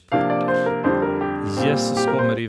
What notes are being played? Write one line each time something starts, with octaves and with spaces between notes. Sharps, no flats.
C3 F3 A#3 D4 F5
D5
C5
A#4
F2 D3 G3 C5
A#4
G4
A#2 G3 C4
G4
A#4
C5